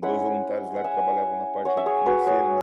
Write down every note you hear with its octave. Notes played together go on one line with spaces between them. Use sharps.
G#3 C#4 E4 F#5 B5
F#5
E5 G#5
C#5 F#5
E5
G#4 C#5
F#4 B4
G#4 C#5